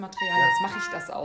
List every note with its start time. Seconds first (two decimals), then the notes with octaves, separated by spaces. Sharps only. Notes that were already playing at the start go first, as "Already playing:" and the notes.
0.16 A#5
0.71 F4